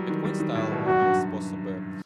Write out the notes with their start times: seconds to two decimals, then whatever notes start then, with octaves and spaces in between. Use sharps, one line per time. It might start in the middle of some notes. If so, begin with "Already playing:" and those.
Already playing: E3 F#3 G3
0.10 D#3
0.25 G3
0.40 D#3
0.55 A2
0.72 B2
0.86 F#2 F#4
1.02 G2